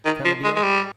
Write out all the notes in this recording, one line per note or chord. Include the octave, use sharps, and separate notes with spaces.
D#3
F3
G#3
G#3
G3